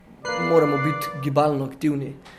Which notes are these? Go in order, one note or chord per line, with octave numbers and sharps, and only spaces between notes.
A#3 B4 D5 F#6 C7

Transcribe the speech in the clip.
moramo biti gibalno aktivni.